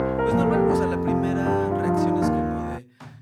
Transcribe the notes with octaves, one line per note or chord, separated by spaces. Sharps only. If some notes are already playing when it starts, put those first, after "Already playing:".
Already playing: C2 C5
A#4
A#2 F3
A4
G4
F2 A4
C3 F3
G2 G4
F4
F3 F4
D#4
D#2 F4